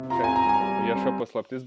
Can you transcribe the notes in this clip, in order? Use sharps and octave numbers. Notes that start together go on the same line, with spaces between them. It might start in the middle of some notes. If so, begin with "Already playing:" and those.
Already playing: C3
F4 A#5
C4 G#5
A#5
G3 G#5
G3
G3
C4